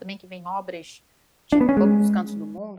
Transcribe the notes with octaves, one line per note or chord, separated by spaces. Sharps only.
D4
B3
C#4
G#3